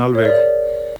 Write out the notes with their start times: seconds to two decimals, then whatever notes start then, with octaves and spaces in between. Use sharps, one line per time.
0.15 C#5
0.18 A#4
0.22 E5
0.25 D5
0.29 G#4